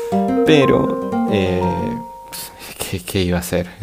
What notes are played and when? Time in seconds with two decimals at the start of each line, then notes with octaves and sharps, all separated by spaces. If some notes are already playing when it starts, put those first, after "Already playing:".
Already playing: A#4 A#5
0.12 G3 F5
0.28 C4
0.37 A#4
0.46 C4
0.62 C6
0.87 C5
1.02 G3
1.12 A#3 G5
1.28 G3
1.37 C5
1.46 F3
1.61 F3 A#5
1.79 A#3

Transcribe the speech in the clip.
pero eh, ¿qué, ¿qué, iba a hacer?